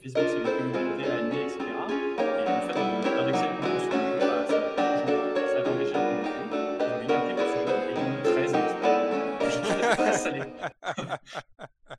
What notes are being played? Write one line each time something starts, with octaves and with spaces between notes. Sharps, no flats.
D4 F4 A#4 D#5
C4 E4 A4 C5
E3 G#3 C4 F4 G#4
D4 F4 A4 C5
C#4 F#4 A4
C4 F4 G#4
C#4 F4 G#4
A#3 D#4 G4 A#4 C#5
F#3 B3 D4
G3 B3 E4 A4 D5
C4 E4 G4 A#4 C#5
F#3 A#3 D#4
E3 G#3 B3 D4 F#4
A3 C#4 F#4
D4 G4 B4 D5
D4 G4 A#4 D#5
F#3 A#3 D4 G4
A#3 D4 F#4 A4 D5
D4 F#4 A#4 C#5
D#3 G#3 C#4 F4 G#4
G3 B3 D4 F4 A#4
A#3 D#4 G4
A3 D4 F#4
D4 G4 B4 D#5
B3 D4 F#4 A#4
B3 E4 G#4 B4 D5
B3 E4 G#4 C5
D#3 G#3 C#4
C4 F4 A4
F#3 A#3 D#4 G4
G#3 B3 E4 A4 D5
E3 A3 C#4
A#3 D4 G4 A#4 D#5
D4 G4 A#4 D#5
B3 D#4 G#4 C5 D#5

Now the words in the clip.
Facebook, il y avait une communauté à animer, etc. Et le fait d'indexer le concours sur le jeu, bah, ça avait plu aux gens. Ça avait engagé leur communauté. Ils ont gagné un prix pour ce jeu et ils m'ont mis 13 à mon stage. J'ai toujours été très salé.